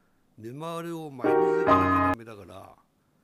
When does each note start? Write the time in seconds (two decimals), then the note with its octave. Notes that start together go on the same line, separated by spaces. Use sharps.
1.24 D#4 F#4 G4 A#4
1.67 F#2 D#5 C6 D#6